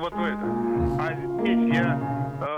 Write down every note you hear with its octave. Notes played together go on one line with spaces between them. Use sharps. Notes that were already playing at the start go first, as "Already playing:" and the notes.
G#3
A#2
C#3
F4
A#3
C#3
C#3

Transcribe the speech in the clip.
вот в это. А здесь я э,